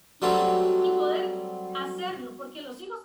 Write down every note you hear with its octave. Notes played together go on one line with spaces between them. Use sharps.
F#3 G3 A3 C4